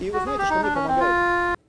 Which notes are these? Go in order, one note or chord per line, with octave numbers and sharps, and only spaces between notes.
F#4
G#4
G4
D#4
D4
C#4
C4
F4